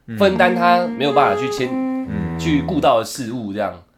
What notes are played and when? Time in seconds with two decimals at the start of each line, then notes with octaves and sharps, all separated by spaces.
0.31 A#3
1.09 G#4
1.62 C4
2.09 E2